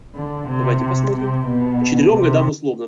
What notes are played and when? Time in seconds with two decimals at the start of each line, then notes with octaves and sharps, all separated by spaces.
0.15 D3
0.48 C3
0.81 C3
1.13 C3
1.46 B2
2.11 C3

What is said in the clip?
Давайте посмотрим к четырем годам условно.